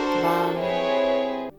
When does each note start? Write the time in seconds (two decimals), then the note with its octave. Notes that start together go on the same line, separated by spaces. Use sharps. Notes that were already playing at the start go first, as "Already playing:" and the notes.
Already playing: D4 F#4 A4 A#4 C5
0.59 C4 E4 G#4 B4 C#5